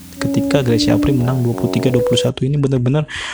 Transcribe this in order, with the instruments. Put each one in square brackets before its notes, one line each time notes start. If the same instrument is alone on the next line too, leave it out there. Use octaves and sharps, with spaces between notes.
[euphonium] C#4
D4
E2
F#2
B4